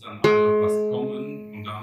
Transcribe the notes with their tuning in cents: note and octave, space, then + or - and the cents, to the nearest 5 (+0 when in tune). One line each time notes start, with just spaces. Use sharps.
G#3 +35